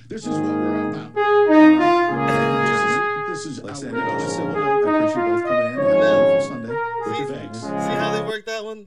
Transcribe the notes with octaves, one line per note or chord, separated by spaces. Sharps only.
G#2 D#3 A#3 G#4
G#4
D#4
F4
C#2 C#3 A#3 G#4
A#1 G#2 F3 C#4 A#4
A#4
G#4
D#4
F4
D#5
G#1 G#2 F3 C#4 C#5
A#4
G#4
F4
C#2 C#3 F3 G#3